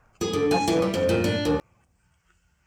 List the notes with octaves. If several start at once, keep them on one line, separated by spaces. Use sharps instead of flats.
G#4
D3
G#5
E3
G3
F2
A#2
D4
D#2